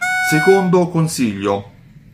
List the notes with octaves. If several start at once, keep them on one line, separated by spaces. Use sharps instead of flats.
F#5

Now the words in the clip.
Secondo consiglio,